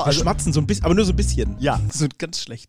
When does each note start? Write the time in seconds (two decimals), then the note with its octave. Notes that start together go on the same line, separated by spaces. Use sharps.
0.20 D2 D3
0.46 G1
0.81 E2
1.08 B1
1.45 G#3
1.76 G#2